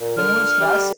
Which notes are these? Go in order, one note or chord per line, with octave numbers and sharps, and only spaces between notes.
A#2
D3 F6
G3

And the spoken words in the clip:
demonstrasse